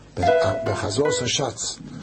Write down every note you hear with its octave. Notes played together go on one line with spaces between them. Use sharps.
F5
B4 E5
F4
B4